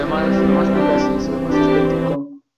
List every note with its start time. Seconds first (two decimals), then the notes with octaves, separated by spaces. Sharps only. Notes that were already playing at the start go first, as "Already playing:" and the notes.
Already playing: E3 G3 C4
0.74 D4 G4
1.12 E3 C4
1.51 D4 G4